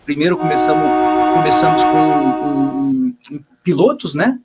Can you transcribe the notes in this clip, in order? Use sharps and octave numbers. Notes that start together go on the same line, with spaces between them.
D#4 F#4